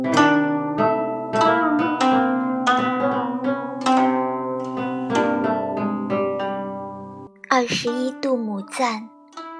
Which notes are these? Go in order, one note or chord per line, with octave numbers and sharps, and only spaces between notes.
E3
D#3
A3
A3
A#3
B3
A#3
B3
C#4
C4
C#4
B3
A#3
A3
G#3
G3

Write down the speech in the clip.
二十一度母赞，